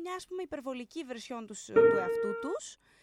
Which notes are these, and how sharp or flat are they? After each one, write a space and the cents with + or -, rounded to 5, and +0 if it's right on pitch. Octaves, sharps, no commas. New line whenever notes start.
A#4 -20